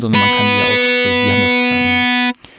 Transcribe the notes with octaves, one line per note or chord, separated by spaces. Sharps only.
B3 B5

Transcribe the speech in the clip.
sondern man kann die ja auch, also die haben das, ähm,